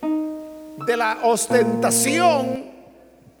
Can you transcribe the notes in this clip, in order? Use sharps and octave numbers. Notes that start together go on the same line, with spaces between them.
D#4
E6
A#2
C5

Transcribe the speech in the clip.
de la ostentación,